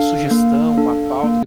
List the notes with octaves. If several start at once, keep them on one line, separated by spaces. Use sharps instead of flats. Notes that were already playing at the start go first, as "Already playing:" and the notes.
Already playing: D4 A4 F5
A#3
D4 A4
A#3